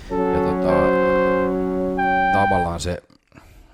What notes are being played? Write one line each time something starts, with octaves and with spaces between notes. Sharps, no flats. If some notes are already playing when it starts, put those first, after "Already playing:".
F#3 C#4 A4
C5
G5